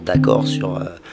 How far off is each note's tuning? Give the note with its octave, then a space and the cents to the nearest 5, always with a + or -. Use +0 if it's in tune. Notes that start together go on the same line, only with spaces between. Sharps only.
D3 +30 C4 +0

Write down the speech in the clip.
d'accord sur. Euh,